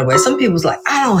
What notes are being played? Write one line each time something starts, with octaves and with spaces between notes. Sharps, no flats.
F#4 E6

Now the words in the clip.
of way. Some people's like, I don't